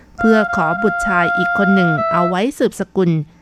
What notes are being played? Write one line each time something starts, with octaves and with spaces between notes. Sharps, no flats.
F5
F5
F5
E5